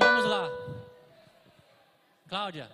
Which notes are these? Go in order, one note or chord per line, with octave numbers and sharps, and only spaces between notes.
B4 D5